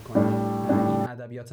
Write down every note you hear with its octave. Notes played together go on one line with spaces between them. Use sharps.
A2 G3 D4
A2 G3 D4